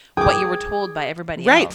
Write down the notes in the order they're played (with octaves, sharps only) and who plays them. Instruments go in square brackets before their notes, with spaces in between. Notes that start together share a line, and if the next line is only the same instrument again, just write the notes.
[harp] G#4 [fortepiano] G5 D6